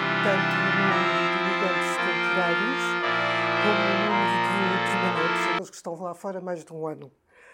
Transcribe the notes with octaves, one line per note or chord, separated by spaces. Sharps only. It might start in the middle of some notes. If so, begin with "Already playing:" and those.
Already playing: C3 E3 G3 D4 F4
A5
F3 C4 E4 A#5
A5
F3 A#3 F4 G5
F5
A#2 F3 A#3 E4 D5
C5
A#2 F3 A#3 A#4
A4
F3 A#3 E4